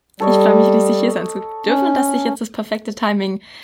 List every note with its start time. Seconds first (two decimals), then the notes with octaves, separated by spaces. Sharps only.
0.20 G3 A4 C#5 D#5
1.67 C#4